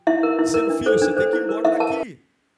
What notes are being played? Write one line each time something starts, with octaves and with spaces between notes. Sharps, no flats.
E4 E5
A#4
E4
A#4
D4
A4 C5
D4
A4 C5
E4
A#4
E4 E5
A#4 A5